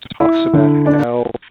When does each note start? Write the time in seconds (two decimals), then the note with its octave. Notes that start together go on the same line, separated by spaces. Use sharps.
0.20 E4
0.53 D3
0.86 D4